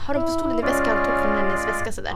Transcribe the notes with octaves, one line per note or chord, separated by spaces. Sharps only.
E4
G#3 C#4 F4 D5